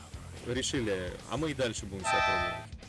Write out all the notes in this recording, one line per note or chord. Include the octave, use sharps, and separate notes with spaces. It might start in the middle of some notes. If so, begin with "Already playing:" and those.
D#5 E5 G5 A5